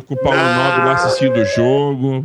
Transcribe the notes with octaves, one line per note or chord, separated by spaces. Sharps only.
C5
F4
G4
G#4
C5
C5
C5
C#5
D#5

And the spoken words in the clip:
com o Paulo Não. Nobre lá assistindo o jogo.